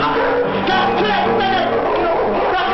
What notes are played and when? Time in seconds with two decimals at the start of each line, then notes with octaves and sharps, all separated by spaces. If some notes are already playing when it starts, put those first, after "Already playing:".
Already playing: C#3
0.18 C#4
0.45 G3
0.63 G5
0.71 A#2 G#5
0.99 G3
1.25 A#2
1.52 C#4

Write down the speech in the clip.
好，站出来，站着，